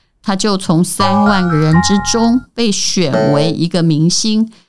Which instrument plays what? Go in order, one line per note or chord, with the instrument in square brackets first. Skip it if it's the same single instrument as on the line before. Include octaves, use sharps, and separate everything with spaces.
[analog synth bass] G#2 [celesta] C#5 G5 B5 [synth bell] G#5 D6
[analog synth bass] G1 [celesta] F5 F#6 [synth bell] F6
[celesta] E6 G6
[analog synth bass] F2 [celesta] G#5 C6 A#6
[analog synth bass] F1
[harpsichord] A2